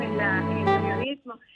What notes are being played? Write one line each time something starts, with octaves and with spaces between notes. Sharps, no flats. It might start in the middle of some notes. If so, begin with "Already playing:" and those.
Already playing: G2 E3 A3 C#4 E4
G4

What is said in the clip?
en, la, en el periodismo,